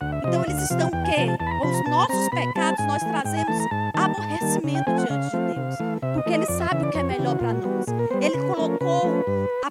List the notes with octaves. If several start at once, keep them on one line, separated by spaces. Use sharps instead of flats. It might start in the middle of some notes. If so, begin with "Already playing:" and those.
D2 F#5
E5
C3 F3 D#5
E5
D2 F5
F#5
C3 F3 F5
G5
E2 G5
G#5
C3 F3 A5
A5
E2 A5
B5
A#5
C3 F3 B5
A#5
B2 A5
G3 C4 A#5
B2 B5
G3 C4 A5
G#2 G#5
E3 A3
G#2 G5
G#5
E3 A3 A5
A#5
G#2 A5
D#3 G3 A#3 A5
G#2
D#3 G3 A#3
C#3
G5
F3 A3 C4 G#5
F#5
C#3 F5
F3 A3 C4
C3
E3 A3
C3 E5
D#5
E3 A3
D#5
F2 D5
E5
C#3 E3 E5
D5
F2 C#5
G4
C#3 E3
F#4
A#2 F4
F#4
G3 B3
A#2 G#4
A#4
G3 B3 C5
C5
C#3 B4
F3 A3 C#4 A#4
C#3 B4
F3 A3 C#4
G2